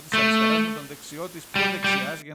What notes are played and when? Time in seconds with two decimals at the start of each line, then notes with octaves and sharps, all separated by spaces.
0.13 A3
1.56 G3
1.84 G3